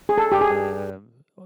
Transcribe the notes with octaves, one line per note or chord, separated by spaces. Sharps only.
G#4
A4
G4
G#4